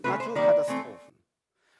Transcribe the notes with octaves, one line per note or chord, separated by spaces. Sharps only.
C#3 F3 A3 C4 B4
C5
D#3 G3 A#3 D5
E3 A3 C4